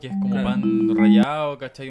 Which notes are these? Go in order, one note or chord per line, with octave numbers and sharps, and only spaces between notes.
G3
G3
G#3
E4
E4
G#3